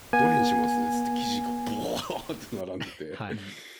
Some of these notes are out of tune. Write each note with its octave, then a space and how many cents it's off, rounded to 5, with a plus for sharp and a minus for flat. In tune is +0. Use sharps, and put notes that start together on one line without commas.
B3 -45 G#5 +0